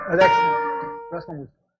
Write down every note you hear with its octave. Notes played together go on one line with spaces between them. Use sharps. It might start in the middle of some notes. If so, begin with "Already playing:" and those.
A#4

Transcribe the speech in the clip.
Alex, próxima música.